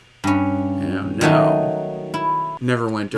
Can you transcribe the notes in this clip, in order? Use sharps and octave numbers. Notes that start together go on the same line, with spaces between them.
G2 C#4
D#3 F#3 A3 D#4
E4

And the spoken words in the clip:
You don't know. Neverwinter.